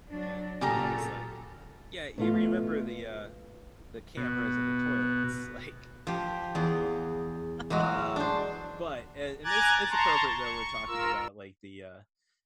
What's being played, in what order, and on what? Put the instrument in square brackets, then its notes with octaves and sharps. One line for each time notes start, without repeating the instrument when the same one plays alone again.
[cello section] F#3 D4
[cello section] A#2 F#4 A4 [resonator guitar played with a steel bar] C#3 G4 A#5
[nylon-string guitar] B2 A3 F4
[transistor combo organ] B2
[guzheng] F3 G4
E2 G#4
E3 F#3 G#3 F#4
D4 C5
[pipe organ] G#5 A#5 D6 F#6 G#6 A6
A5 A#5 C6 C#6
C#6
F4 A#4 E6